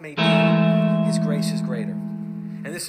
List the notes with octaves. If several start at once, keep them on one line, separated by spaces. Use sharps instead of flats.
E3 G#3 A3 A#4 E5